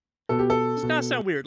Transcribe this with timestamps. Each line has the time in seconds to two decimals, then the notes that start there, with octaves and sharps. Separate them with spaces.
0.29 B2 A4
0.39 G4
0.50 A4
0.83 B2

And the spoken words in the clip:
is gonna sound weird.